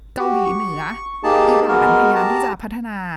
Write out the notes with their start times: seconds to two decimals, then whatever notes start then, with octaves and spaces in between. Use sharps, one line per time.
0.18 F#4 G4
0.45 C#6
1.23 A#3 D#4 G4 G#4 A5
1.68 G#3 B3 F#4 A#4
2.15 G4 A5 A#5